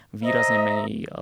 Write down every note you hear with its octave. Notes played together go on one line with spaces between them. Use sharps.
C5 D#5 E5 A#5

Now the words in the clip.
výrazne menej e,